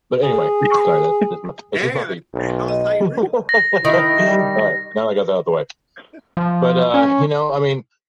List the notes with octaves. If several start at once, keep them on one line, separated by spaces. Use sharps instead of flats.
G#4
B1
D#5
A#6
D#3 E4
G3
F3
C#4